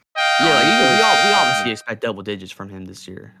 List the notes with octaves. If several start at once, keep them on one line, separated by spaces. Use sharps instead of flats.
D#5 F5 G5